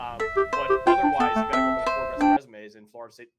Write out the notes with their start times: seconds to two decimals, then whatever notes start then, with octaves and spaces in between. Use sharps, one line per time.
0.20 A4 E5
0.37 G4
0.53 C5
0.69 G4
0.87 F4 G5
1.04 D4
1.20 B3 A4
1.36 A3
1.53 C4 E5
1.87 C5
2.19 D4 G5